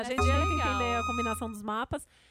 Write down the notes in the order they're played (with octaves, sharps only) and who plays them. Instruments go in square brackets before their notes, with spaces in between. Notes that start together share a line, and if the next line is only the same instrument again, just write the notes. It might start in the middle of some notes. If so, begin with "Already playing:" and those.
[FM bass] E2 [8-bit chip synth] D#6